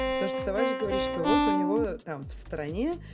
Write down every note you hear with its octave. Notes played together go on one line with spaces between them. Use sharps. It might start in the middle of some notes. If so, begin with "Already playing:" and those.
Already playing: C4
C4
C4
D4